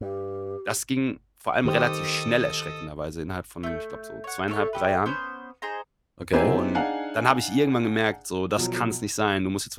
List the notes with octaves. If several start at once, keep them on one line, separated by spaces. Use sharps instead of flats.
G2 G4
D#3 G4 A4 C5 D#5
A3 G6
C#5 F#5
A3 A4 C#5
A3 G4 B4
B3 C#4 C5 G6
D#4 G#4 C5 A#5
B3 C4 D#4 E4 G4 G#4
D4 D#4 G#4 F5 F#5 G#5
B2 F3 F#3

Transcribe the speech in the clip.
Das ging vor allem relativ schnell erschreckenderweise, innerhalb von, ich glaube, so zweieinhalb, drei Jahren. Okay. Und dann habe ich irgendwann gemerkt, so, das kann es nicht sein, du musst jetzt